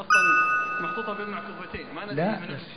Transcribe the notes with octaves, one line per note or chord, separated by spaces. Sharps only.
D#6 F#6 E7